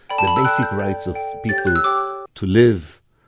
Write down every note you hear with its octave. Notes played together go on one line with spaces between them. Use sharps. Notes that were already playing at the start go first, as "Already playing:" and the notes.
A4 D5 G5 B5
A5
B5
E6
A4 D5 G5 F#6
G6
A4 D5 G5 G6
A4 D5 G5
G4 C#5 G5 A6
G6
F#6
E6
G4 C#5 G5 D6